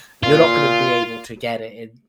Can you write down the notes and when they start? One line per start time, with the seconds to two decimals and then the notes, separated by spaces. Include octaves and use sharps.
0.23 A#2 F4